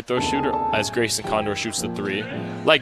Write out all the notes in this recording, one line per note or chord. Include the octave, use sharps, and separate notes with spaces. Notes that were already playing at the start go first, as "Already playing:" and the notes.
D2 C3 D#3 G#3 B3 A4 A5
G#4 G#5
A4 A5
A2 F#3 A3 G#4 G#5
F#2 D#3 F#3 G4 G5
A#2 F3 A#3
A2 F3 G#3 B3